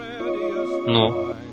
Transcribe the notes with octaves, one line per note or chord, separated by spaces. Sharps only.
F4 C#5 D#5 C#6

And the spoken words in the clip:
Ну,